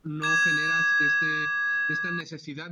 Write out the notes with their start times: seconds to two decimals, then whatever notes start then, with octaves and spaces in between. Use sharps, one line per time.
0.22 D6 G#6 E7